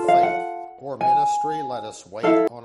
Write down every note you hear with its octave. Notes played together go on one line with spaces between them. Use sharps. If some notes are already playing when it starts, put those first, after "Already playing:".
Already playing: F4 A4
F5
F#5
G#5
E4 A4 F5